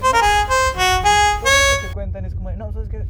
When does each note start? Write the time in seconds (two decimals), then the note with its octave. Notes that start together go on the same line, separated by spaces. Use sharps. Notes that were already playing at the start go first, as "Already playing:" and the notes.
0.04 C5
0.13 A#4
0.22 G#4
0.50 C5
0.76 F#4
1.05 G#4
1.45 C#5